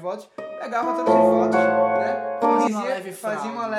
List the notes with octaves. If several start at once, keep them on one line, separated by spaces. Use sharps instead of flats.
D#5
E4
A2 E3 F3 A3
C5 C#5 F5 F#5
G#4
A#3 D4 D6